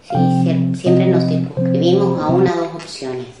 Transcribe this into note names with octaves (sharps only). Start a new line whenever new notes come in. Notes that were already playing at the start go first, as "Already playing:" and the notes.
F5
C3 F3 C4 G5
C3 F3 C4 D#5
C3 F3 C4 C5
C3 F3 C4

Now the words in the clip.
¿sí? Siempre nos circunscribimos a una o dos opciones.